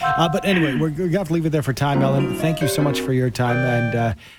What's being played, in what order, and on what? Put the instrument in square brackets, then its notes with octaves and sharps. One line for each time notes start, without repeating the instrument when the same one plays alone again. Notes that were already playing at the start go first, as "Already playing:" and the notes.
[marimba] F5 F#5 C6 E6 G6
[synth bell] G3 A3 B3 C#4 F4 C5
F#3 D4 E4 F#4 D7 F7
D#5 F5
G4 C#5 D5 G6 C#7
C4 D4 F#4 A#4
[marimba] C3 D#3 A#4 [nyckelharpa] D5 G5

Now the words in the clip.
Uh, but anyway, we're, going to leave it there for time, Ellen. Thank you so much for your time. And uh,